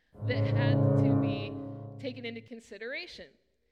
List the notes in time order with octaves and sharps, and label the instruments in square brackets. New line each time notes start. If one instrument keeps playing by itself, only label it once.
[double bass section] A1 G#2 C#3